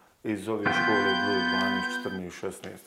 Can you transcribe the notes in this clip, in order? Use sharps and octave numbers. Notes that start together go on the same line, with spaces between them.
B3 F4 G5 G6